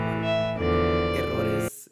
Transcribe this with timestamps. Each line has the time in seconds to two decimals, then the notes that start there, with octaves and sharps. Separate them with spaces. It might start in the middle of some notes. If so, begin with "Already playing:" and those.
Already playing: A2 E3
0.22 E5
0.58 E2 D3 F3 D5
1.30 A2 F3